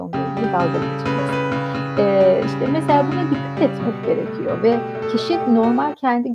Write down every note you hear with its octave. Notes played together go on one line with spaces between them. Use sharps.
C#3 G4
G3
G4
C#3
A4
C#3
C#3 B4
C#5
C#3 B4
C#3
C#3
C#3
G3
C#3
C#3
C#3 F#4
C#3
C#3
G3
B2
A3
A3
B2
A3 G4
A3
A4
A3
G4
A3
A3 F#4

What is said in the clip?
onunla ilgili dalga geçirmesi. Ee, işte mesela buna dikkat etmek gerekiyor ve kişi normal kendi